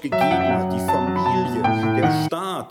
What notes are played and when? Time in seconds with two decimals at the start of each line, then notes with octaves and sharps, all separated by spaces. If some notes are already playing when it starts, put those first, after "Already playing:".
0.12 F#3 E5
0.21 G5
0.31 F#2 F#5
0.41 E5
0.50 F#3 F#5
0.69 F#2
0.88 F#3 A5
1.07 F#3
1.16 B5
1.26 B2 A5
1.45 B2
1.64 A2 G5
1.83 A2
2.03 D#3 F#5